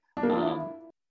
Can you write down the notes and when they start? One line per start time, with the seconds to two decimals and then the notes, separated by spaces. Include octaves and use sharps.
0.17 D4
0.23 A#3
0.29 D4
0.36 F4
0.42 E4